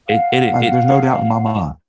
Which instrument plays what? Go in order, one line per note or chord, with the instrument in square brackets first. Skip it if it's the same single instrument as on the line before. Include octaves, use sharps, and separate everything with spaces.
[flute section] F5 F#5